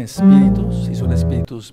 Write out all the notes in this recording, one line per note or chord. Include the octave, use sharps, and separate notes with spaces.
G3
A#1
E2